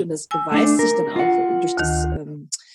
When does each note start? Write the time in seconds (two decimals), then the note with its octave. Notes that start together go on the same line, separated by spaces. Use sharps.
0.31 G#5 E6
0.52 A3 D4
0.79 A#4
1.16 F4 F#5
1.77 D2 D#3